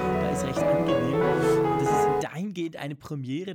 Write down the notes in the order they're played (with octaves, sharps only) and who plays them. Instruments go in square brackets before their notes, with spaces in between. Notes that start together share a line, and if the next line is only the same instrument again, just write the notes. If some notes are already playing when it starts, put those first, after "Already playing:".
Already playing: [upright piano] E2 D3 F#3 B3
[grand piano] E5
C#5
[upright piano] G#2 E3 B3 D4 G#4 [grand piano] D5
[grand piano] C#5
A4
[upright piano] C#3 E3 B3 F#4 C#5 [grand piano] B4
[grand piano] A4
G#4
[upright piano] D3 G#3 B3 [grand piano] G#4